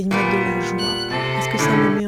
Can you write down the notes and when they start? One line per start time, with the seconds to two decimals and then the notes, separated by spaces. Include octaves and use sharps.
0.11 A#2 G3 B3
0.79 F#6
1.11 C3 A4
1.59 A2 D3 C#4